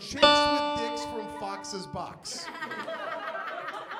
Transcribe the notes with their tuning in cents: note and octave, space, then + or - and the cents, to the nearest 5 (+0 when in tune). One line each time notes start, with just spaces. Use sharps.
D4 +0